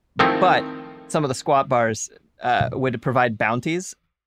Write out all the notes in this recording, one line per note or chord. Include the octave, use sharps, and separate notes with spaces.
D#3 F3 A3 C4 D#4 E4